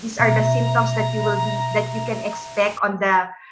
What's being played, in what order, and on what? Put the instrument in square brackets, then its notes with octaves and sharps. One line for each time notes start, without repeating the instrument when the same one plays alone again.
[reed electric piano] B2 [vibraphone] E5 [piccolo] A#5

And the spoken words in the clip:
These are the symptoms that you will be that you can expect on the